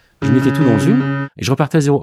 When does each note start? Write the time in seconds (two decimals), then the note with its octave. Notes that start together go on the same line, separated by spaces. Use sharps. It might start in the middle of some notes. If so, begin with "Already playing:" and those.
0.22 C#3
0.42 C#3
0.61 C#3
0.81 C#3
1.00 C#3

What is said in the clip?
Je mettais tout dans une et je repartais à zéro.